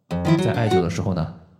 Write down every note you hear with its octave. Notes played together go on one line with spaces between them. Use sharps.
F2
D#3 F3 E4
F#3
D4
F#4 F#5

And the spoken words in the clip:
在艾灸的时候呢。